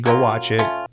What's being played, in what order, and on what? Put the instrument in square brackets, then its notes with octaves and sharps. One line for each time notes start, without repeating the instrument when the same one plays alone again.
[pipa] F#3 A#3 C#4 F4
A3 C#4 F4